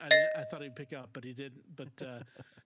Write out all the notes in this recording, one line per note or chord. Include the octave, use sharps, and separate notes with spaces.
D#5 A6 A#6 C7